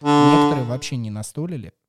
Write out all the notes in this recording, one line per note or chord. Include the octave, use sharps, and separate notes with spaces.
D3